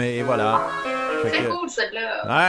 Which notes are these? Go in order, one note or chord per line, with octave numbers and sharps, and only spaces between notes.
C#3
E3
C#5
C4
D#3
G#2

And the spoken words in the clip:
Et voilà. Fait Très que- cool, celle-là.